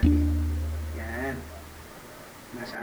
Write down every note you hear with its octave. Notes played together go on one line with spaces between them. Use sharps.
D#2 B3 D4